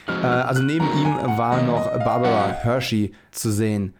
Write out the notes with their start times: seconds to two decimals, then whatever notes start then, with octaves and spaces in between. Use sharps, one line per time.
0.08 F3 G#3 C4 D#4 F#4 F6
0.32 F6
0.56 F#6
0.80 F#3 C4 F#4 A#4 A#5
1.05 G#5
1.28 F#5
1.52 D#3 F#3 A#3 D#5
1.77 D#5
2.00 F5
2.24 A#2 F#3 C#4 F#4 F#5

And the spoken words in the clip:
Äh, also neben ihm war noch Barbara Hershey zu sehen.